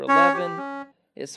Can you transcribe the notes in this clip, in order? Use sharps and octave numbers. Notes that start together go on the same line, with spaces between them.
C#4 C#5
G4
C#4